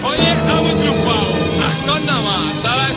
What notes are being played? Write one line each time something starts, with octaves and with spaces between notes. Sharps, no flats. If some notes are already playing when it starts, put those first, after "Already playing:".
E2 D#3 A3 A#3 A4 E5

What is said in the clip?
Oye, hemos triunfado. Actor nada más, ¿sabes?